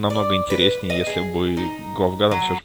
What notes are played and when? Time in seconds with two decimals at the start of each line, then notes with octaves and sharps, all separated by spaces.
0.10 D5
0.50 B4
0.90 D#5
1.07 G#4
1.57 D#4
2.31 F#3